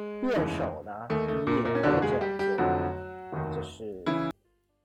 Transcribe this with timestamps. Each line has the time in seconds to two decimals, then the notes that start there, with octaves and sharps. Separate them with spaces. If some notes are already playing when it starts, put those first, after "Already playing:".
Already playing: G#3
0.36 F1 D#2 C#3 E3
1.09 D#2 D#3 A3
1.28 A3
1.47 A#2 A#3
1.65 A#2 A#3
1.75 C#4
1.83 F#1 E2 B2 D3 D4
2.02 G#3 G#4
2.21 G3 G4
2.39 G3 G4
2.58 F1 F2 D3 F3 F#3 F#4
3.33 F1 D#2 D#3
4.06 C#3 E3 E4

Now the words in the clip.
辩手呢也会这样做，就是